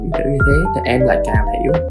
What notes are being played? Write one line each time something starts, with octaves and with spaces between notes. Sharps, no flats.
E5
F6
A5
B6
D5
A#5
F5
C5